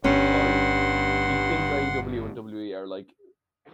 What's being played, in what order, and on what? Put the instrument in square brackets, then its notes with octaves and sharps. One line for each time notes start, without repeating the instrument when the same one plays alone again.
[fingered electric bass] G1 [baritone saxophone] G2 [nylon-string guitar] C#4 [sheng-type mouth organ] F#5 C6